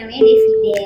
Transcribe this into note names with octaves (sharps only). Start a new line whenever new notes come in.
A4